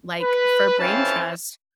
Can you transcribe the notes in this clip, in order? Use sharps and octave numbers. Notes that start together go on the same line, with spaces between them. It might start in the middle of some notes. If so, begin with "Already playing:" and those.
B4
F2 E3 C4 C#4 F5 A5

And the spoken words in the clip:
Like for Brain Trust,